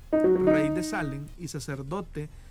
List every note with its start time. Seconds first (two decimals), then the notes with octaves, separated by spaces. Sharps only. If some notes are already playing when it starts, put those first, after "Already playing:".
0.13 D#4
0.24 F#3
0.35 F#3
0.47 D#4